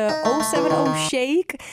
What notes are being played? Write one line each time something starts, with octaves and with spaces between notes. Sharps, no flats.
D#4
A3
A3
E3
D#3
D#3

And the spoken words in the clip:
uh, 070 Shake.